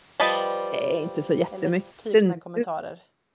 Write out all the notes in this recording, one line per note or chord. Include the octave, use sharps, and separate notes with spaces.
F3 G3 B4 D#5 A5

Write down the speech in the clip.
Nej, inte så jättemycket. Eller typ kommentarer?